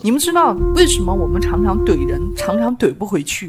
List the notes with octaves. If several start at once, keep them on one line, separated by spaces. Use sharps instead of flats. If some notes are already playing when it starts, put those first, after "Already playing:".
F4
E1 D2 F4
F4
D5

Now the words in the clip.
你们知道为什么我们常常怼人，常常怼不回去？